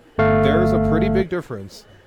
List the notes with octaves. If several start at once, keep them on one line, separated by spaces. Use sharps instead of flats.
G1 A3 F5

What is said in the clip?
There's a pretty big difference